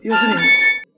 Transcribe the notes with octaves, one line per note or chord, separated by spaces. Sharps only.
A5 F6
A6 C#7